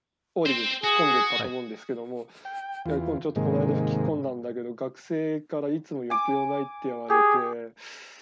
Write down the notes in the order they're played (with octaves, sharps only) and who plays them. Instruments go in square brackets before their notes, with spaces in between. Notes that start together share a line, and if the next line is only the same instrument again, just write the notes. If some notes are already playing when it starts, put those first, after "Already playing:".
[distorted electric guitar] C4 C5
[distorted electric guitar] F#4 [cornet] G#4
[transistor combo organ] G5
E2 E3 F4
G#2 C3 D#3 G#3 A#3
[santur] G#5 D6
[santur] G4 [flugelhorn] G#4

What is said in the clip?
Audible 吹き込んでたと思うんですけども、い、やこのちょっとこの間吹き込んだんだけど学生からいつも抑揚ないって言われて